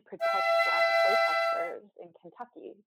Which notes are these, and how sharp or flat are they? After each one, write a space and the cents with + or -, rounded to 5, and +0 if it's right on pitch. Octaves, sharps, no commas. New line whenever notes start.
E5 +30 G5 +0